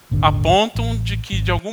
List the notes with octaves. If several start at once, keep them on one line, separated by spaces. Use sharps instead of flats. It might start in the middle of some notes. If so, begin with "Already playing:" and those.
D#1 G#1 D3
A1
G#1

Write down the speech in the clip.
apontam de que, de algum